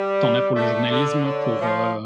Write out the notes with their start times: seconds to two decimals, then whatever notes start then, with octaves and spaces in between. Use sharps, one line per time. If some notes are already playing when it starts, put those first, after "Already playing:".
Already playing: G3 D5
0.56 A3
0.91 D3
1.24 D3 C#5
1.60 F3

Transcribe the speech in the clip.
t'en as pour le journalisme, pour